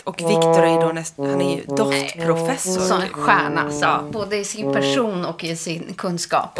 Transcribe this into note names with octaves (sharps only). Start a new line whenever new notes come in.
E3
C#3
C#3
E3
F#3
D3
C#3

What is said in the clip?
Och Viktor är ju då näst, han är ju doftprofessor. Som en typ. stjärna. Så. Ja. Både i sin person och i sin kunskap.